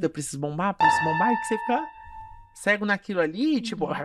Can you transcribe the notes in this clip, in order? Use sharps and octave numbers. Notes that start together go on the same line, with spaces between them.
A5 A#5 A6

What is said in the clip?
de eu preciso bombar, preciso bombar, e que você fica cego naquilo ali, tipo, Uhum.